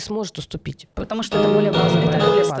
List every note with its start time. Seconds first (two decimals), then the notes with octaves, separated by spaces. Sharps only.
1.32 D#2 G#3 F4
1.73 A1 D2 A#2 F3 A#4 B4
2.20 F4 G#4 B4 C5